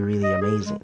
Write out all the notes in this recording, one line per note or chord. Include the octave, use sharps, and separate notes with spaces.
D#5
G#4
G#3